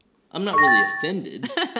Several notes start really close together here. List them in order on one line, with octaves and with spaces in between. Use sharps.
C#6 A#6 G5 A6